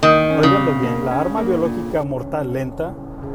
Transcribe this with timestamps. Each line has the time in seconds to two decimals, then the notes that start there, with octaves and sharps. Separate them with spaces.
0.03 D#3 A#3
0.30 C#4
0.43 C#3
0.56 C3
0.83 A#3
1.11 C#4
1.37 A#3
1.65 A#2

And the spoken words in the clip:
oiganlo bien, la arma biológica mortal lenta,